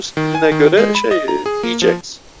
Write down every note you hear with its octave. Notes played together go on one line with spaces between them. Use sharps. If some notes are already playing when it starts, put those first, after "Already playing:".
D#3
G#5
D#3
G#3
B5
D#5
A#5
G#4
A#3
F3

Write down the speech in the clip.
stiline göre şey diyeceksin.